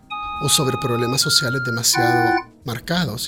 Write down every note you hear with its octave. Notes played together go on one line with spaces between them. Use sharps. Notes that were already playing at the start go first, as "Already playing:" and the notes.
G#5 D#6
F6
E4 F4 F#5 G5 F#6 A6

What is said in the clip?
o sobre problemas sociales demasiado marcados.